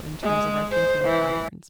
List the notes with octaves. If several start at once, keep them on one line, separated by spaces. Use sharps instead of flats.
G#3
C5
E3